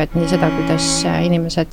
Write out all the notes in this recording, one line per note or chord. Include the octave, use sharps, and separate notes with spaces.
E3 C#4